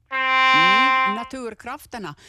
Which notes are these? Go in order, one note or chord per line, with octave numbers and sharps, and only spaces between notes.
C4